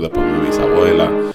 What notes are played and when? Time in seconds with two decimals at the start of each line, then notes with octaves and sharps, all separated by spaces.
0.12 D#3 G#3 D4 F4
0.46 G#4